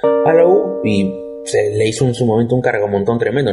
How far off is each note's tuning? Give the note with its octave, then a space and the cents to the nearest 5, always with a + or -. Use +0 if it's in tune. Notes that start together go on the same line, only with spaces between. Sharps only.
C#4 +0 A#4 +0 D5 +0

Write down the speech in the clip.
a la U y se le hizo en su momento un cargamontón tremendo.